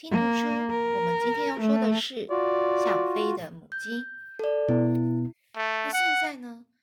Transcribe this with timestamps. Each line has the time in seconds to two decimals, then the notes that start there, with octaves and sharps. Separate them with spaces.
0.11 A#3
0.71 A#4
1.61 A3
2.31 F4 F#4 D5
3.72 G6
4.39 A4 D5
4.69 B2 B3 E4
5.56 A3
5.93 F#5